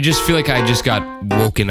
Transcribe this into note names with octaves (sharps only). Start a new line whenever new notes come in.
E4 F#4 A4 A#4
A#3 F#4 B4 C5 A5
C4 C5
G#2 C#3 B3 G4